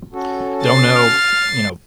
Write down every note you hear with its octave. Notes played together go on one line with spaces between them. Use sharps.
C#4 F#4 A4
A6 C7
F6